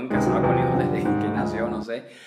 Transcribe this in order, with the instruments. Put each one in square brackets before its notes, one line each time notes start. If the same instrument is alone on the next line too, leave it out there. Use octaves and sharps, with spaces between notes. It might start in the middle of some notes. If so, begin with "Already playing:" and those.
[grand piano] C#2 C3 D#3 G#3
F#3
E2 C3 F3
F#2 D3 F3 G3
G#2 D#3
A3
D2 D3 F3 G#3